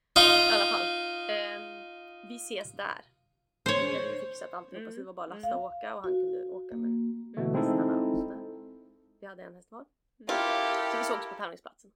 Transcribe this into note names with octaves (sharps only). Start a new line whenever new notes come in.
D#4 F4
C5 C#5
F5
F#4
A#3
B2 D3 E3 A3
G#3 C4 D#4 E4 A4
E4 F4 G4 A4 A#4